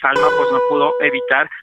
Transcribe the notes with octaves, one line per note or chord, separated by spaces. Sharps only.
B4